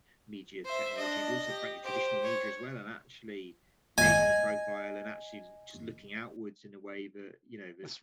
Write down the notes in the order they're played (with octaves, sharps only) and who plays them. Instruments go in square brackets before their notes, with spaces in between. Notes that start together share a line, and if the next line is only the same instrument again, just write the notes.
[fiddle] C5 E5
[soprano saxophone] D4 [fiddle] D#5
[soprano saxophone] G4
[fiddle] G4 [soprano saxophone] C5
[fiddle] C#5
[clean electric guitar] D#5 [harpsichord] G#5